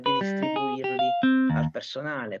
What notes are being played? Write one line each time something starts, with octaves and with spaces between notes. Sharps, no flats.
B4
G3
D#4
G#4
G4
F5
C4
D#2